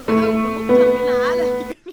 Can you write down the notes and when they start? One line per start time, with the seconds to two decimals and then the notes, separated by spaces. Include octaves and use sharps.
0.08 A3
0.69 B3